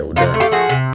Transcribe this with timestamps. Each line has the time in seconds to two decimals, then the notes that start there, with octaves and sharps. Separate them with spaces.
0.16 C3 D#4 F4
0.34 A3
0.40 F4 G4
0.51 F3 F#4 G#4
0.69 C3